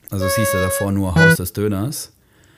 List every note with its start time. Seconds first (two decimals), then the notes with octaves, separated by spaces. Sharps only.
0.20 C#5
1.16 E3 B4